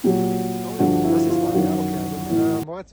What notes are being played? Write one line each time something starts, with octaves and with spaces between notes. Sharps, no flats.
A#2 F#3 G4
G2 D3 F3 F#4
E4
F4
F#2 D#3 F#3 F#4
A2 E3